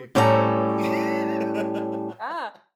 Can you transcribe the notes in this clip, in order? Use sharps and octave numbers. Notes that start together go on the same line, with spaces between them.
A2 G3 C#4 A4 G5 A#5